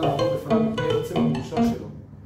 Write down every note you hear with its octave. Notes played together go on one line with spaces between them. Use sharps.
C#3
C5
A3
B4
A4
D#2
A5
A#3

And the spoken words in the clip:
לעמוד בפניו מפני עוצם הקדושה שלו